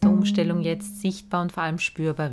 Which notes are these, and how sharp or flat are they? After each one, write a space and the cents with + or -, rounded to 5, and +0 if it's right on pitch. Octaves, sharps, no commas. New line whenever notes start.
G#3 -30